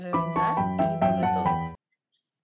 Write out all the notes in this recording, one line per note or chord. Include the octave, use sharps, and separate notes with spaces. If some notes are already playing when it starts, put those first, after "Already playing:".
E3 B5 D6
E3 A5 C#6
F#2 G5 B5
E3 E5 G5
F#2 E5 G5
F#2 F#5 A5
E2 G5 B5